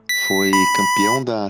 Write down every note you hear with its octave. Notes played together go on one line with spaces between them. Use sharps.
B6
B5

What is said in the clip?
foi campeão da